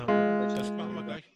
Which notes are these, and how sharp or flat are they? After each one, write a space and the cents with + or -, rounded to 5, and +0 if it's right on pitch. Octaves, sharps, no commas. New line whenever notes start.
G#3 +0 F4 -10